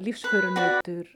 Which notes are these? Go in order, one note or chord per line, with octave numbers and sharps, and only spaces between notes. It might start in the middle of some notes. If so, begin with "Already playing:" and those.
B4
F#4 B4 D5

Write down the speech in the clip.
lífsförunautur